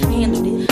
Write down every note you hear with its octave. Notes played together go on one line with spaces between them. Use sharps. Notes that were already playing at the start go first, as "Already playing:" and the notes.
Already playing: C#3
A#2
F#3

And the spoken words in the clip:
Handled it.